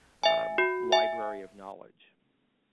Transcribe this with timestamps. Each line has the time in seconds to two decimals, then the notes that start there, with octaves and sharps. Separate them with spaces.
0.23 E5 G#5
0.58 F#4
0.92 E5 G#5